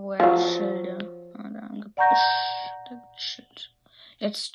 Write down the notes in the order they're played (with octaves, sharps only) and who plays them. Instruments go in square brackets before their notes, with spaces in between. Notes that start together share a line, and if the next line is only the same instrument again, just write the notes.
[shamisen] F3 F#3
[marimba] D5 F#5 A#5 C#6 G6 A#6